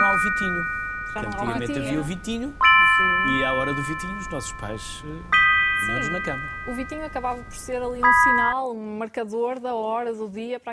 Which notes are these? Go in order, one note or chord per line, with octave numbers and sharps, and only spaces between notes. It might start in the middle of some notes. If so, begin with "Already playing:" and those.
Already playing: D#6 F#6 A#6 D7
C6 E6 A6 D7 F#7
D#6 G6 B6 D#7 G7
B5 D#6 G#6 B6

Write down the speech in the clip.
não há o Vitinho. Porque antigamente havia o Vitinho sim. e à hora do Vitinho os nossos pais eh, Punham-nos na cama. O Vitinho acabava por ser ali um sinal, um marcador da hora do dia para